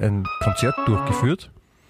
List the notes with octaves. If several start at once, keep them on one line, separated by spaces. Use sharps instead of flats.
D#6
E5
E6
C#4
C#3
B3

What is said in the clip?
ein Konzert durchgeführt.